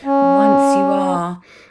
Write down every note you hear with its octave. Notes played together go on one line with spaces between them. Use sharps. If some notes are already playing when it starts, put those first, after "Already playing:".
C#4